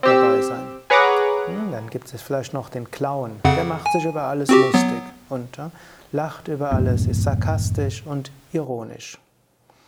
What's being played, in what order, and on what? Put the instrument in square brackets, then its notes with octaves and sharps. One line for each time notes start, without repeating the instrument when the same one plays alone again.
[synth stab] C4 G4 E6
G#4 B4 C#5 F#5 A#5 D6
[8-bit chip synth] F2 C#3 F#5
G#5
C4 F#4 G4
F#3 B3
[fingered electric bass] G#1 E2 G2 A#2